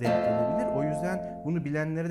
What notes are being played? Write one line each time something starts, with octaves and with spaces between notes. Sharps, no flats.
F2 A3 A4 D#5 F5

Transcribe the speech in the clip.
denk gelebilir. O yüzden bunu bilenlere